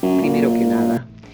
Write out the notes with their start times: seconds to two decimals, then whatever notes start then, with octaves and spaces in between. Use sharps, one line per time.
0.03 F#2
0.23 A#2